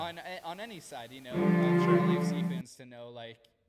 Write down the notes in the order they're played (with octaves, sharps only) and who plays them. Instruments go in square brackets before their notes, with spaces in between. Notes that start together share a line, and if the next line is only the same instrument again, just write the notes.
[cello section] D3 F3 G3 [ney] F4